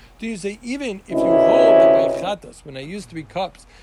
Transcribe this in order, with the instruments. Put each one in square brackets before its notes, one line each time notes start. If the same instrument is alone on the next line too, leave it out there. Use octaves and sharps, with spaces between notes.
[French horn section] D2 C3 C#4 E4 B4 D#5